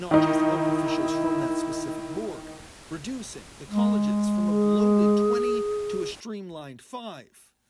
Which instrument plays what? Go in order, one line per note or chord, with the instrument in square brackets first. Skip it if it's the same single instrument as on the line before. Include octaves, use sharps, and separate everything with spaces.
[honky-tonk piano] D#3 D#4 [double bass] E4
[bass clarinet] G#3
[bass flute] G#4